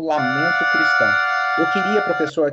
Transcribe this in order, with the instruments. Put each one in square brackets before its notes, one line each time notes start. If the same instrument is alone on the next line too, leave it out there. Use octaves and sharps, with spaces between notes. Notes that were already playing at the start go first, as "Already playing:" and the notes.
[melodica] D5 F5 F#5